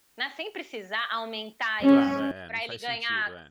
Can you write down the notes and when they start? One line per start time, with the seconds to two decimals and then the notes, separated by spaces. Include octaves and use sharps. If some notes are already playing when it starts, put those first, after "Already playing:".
1.81 C#4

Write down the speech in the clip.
Né? Sem precisar aumentar Claro, isso é, para ele ganhar, sentido, é.